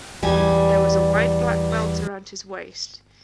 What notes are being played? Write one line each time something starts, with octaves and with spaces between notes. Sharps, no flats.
E2 G3 G#5